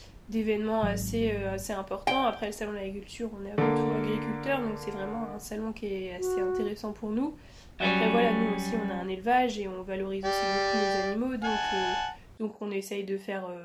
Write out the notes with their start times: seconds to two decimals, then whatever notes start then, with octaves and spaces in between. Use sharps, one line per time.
0.82 G#1 F#3
2.07 G5
3.58 D3 A#3
6.18 F#4
7.81 F#3 G3 C#4
10.25 G4 D5
11.44 F#5 G#5 A5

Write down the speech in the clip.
d'événements assez assez importants. Après le salon de l'agriculture, on est avant tout agriculteur, donc c'est vraiment un salon qui est assez intéressant pour nous. Après voilà, nous aussi on a un élevage et on valorise aussi beaucoup nos animaux, donc donc on essaye de faire